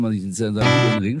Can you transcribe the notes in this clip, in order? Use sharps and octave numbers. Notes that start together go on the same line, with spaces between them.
B2 D4 E4